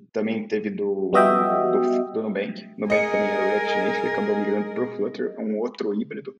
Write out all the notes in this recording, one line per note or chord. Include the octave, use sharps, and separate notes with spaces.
G3 B3 F#4 D#5 E5 G5
G#4 A#4 D#5 G#5 C#7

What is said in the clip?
Também teve do, do, do Nubank. Nubank também era React Native, acabou migrando pro Flutter, um outro híbrido.